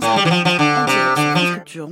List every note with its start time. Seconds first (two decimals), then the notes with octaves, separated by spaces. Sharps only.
0.02 A2
0.16 G3
0.25 E3
0.31 F3
0.45 F3
0.59 D3
0.87 C3
1.16 D3
1.35 F3